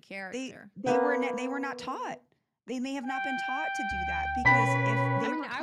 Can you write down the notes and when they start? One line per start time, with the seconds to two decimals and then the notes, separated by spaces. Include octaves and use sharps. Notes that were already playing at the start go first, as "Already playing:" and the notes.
0.86 A#3 B3
3.04 G5
3.91 D2
4.45 B2 A#3 C#4 B4 C#5 G5 B5 B6